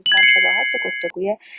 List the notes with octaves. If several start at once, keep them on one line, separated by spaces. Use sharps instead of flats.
F#7
G#6
C7
C#7
C7